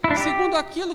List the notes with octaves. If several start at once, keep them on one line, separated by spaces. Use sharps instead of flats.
E4
D4
G4